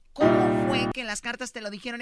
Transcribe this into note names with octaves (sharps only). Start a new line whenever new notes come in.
C2 A#2 G3 D#4 G4